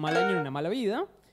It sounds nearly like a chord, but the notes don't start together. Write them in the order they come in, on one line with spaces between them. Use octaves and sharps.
F#5 E4 A#4 F#4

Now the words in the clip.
mal año, en una mala vida.